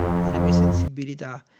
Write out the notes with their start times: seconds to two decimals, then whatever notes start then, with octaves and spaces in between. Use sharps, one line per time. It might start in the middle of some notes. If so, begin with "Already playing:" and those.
Already playing: F2
0.33 F2